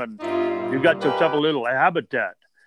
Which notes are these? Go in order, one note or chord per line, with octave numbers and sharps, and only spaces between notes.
G2 B3 D#4 F4 D5 E5
A#2 G3
G4 A#4 B4 D#5 F5 G#5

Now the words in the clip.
and you got yourself a little habitat.